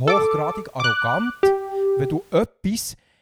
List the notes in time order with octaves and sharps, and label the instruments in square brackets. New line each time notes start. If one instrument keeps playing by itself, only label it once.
[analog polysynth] A4 D6
D6 F#6
G4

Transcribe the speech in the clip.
hochgradig arrogant, wenn du etwas